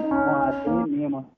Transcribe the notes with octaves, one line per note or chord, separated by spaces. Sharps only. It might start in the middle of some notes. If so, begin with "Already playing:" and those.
Already playing: D#4
C#4
A#3